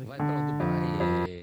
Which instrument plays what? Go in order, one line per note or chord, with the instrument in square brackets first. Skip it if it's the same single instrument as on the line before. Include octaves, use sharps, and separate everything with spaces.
[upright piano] D3
F2
F2